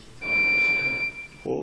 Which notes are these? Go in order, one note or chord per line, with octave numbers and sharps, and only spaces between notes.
D7